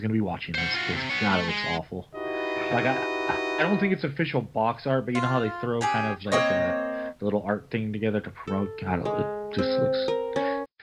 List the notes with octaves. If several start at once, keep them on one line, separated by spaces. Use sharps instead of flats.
C5 F#5
F4 F#4
D#2 C3
B3 C#5
A3
G#3
D#4 E4 F#4 G4 B4 D#5
F4
C#4 G4 G#4
A#3 C4 C#5 D#5
A4
G#3
C4
A#4
C#4